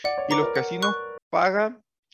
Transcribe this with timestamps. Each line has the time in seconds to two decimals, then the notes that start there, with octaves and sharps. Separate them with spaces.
0.04 D5 F#5
0.18 C#5
0.30 B4 A#5 D6
0.43 A#4
0.56 F#5
0.82 C#6 F#6